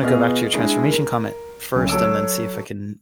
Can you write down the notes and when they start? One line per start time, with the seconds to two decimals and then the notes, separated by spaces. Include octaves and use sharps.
0.02 B2 F4 G#4 D#5 F6
0.53 G#3 D4 E4 G#4
0.89 A#4
1.75 B1 C#3
1.88 F#3 A4 C#5 E6 D7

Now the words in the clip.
to go back to your transformation comment first and then see if I can